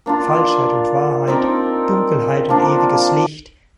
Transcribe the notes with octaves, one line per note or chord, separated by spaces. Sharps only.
A#3 D4 F4
C4 D#4 A#4 D5
F3 A#3 D4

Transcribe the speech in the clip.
Falschheit und Wahrheit, Dunkelheit und ewiges Licht,